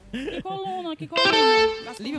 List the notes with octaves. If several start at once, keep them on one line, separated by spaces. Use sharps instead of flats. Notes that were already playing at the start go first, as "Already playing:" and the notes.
C5
G4
A4